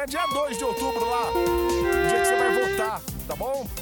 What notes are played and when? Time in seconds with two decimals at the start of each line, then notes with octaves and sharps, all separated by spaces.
0.15 C#6
0.48 A#4
1.35 F4
1.85 G4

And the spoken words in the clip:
É dia 2 de outubro lá. O dia que você vai votar, tá bom?